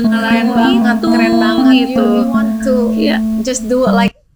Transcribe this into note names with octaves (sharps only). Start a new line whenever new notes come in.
A3
A#3
A#3
C4
A#3
A3
A#3
A#3
C4
A#3
A3
G3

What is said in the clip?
dengan keren lagu banget, itu keren banget. gitu. You, you want to Iya. just do like